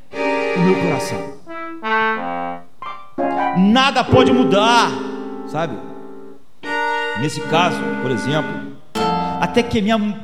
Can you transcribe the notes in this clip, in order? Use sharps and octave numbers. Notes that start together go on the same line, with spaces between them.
C#4 D4 G4 G#4 A#4 D5
E4
A3
F2
C6 D6
C#4 F4 C#5 D#5 F5 G#5
D#5 F#5 G5 B5
G#3 C4 C#4 G4 A4
D4 A#4 A#5
C3 G#3 C#4 D4
C2 F2 A4 F5